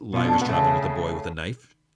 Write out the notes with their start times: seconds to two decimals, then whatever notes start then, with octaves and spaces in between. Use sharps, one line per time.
0.13 B2 F4
0.24 D4
0.33 C#4
0.41 B3
0.49 C#3 A3